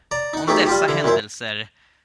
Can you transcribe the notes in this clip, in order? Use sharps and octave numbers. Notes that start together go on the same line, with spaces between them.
D5 A#5
D#4 F#5
F#3 A3 B3 D#4 G4 G#4
G3 F4 G4
D3 E4
F#2 A#2 E4 C5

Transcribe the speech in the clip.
om dessa händelser